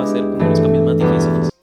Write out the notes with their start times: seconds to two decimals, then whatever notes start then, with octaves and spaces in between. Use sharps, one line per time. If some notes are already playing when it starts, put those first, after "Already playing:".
Already playing: G#3 B3 D4 E4 G4
0.39 G2 E3 A3
1.00 E2 B2 G3 B3